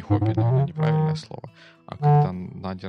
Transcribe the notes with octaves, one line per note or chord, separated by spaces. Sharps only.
G#2
G#2
A2
A2
A#2
C3
C#3
D#3
D3